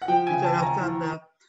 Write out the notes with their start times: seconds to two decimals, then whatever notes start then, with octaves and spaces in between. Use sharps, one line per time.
0.02 F#5
0.08 F3 G5
0.27 C#3 G#5
0.44 A5
0.55 D#2
0.62 A#5
0.81 E3